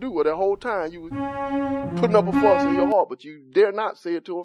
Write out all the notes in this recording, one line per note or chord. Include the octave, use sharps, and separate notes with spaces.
C#4
F3
C#4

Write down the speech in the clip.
to do? Well, that whole time you were putting up a fuss in your heart, but you dare not say it to her